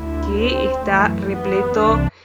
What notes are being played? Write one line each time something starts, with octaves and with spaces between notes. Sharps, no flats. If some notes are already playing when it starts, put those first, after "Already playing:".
Already playing: D2 D3 E4
C4
F#2 E3 A3
B3
C2 C3 E3 D4